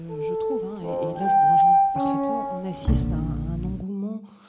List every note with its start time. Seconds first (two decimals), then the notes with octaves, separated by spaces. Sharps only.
0.10 A4
0.82 F2
1.17 G5
1.96 C#4
2.87 A#1 D3